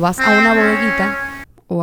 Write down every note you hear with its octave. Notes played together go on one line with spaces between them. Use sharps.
C4
C#4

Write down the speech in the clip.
vas a una bodeguita o